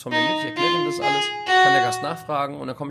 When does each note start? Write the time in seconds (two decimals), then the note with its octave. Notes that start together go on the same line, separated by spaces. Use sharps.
0.12 D#4
0.57 F4
1.02 G#4
1.47 F#4